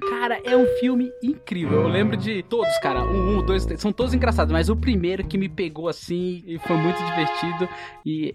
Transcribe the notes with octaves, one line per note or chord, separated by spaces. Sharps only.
G4
B4
G#2 C3 F#3
E5
F#4
A1
D#2
D#3
F4 G#4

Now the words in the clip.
Cara, é um filme incrível. Eu lembro de todos, cara. Um, um, dois, são todos engraçados, mas o primeiro que me pegou assim e foi muito divertido. E